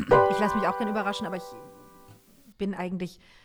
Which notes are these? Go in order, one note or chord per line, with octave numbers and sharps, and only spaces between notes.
G4 B4 D5 G5 B5 C6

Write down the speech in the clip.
ich lasse mich auch gerne überraschen, aber ich bin eigentlich,